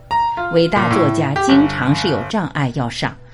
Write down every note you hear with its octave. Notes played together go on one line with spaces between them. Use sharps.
A#5
F4
A#2
A2
G4
G1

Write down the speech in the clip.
伟大作家经常是有障碍要上，